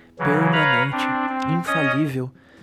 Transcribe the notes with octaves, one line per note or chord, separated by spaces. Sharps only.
C#3 E3 F#3
B4 C#5 F5 A#5 B5
C4 D4
C4
C#4 C#5 D#5 D#6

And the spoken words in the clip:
permanente, infalível,